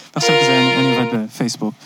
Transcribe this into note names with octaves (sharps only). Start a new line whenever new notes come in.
F4 A#4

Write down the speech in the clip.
ועכשיו כזה, אני אני עובד בפייסבוק.